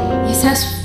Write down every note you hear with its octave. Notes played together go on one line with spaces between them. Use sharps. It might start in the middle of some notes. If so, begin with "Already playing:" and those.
Already playing: A#2 F#3 A#3 B3
C4
C#4